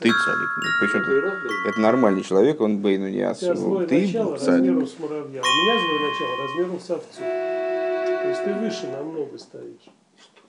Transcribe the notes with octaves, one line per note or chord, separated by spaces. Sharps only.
C#6 E6 F6 G6 G#6
F6 A#6 F7
C#6 B6
C#6
C4
C6 C#6 A#6 D#7 G7
E4 F#4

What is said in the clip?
Ты цадик. Ну, причем тут, это нормальный человек, он бейну не злое ты начало цадик. размером с муравья. У меня злое начало размером с овцу. То есть ты выше намного стоишь.